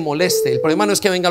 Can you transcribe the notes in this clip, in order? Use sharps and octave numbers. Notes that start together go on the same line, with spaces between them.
A#4
A4
A4
B4
D#4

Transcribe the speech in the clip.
moleste, el problema no es que vengan